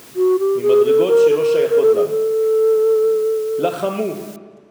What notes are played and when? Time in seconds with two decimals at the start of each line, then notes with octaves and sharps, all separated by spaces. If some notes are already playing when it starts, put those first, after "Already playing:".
0.16 F#4
0.39 G4
0.62 G#4
0.86 A4
1.08 A#4
1.30 A4
1.39 A#4
1.70 A#4
1.82 A4
1.95 G#4
2.09 A4